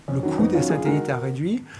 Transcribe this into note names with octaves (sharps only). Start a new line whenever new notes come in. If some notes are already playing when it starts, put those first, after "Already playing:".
F2 C#4
D#3 F#3
F2 B3 D#4
D#3 F#3 C#4 F4
A#1 F4 G#4
D#3 G#3 F#4 A#4